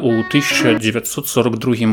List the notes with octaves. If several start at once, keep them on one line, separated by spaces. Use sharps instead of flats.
F#4
F#4
C#4 E4
D#4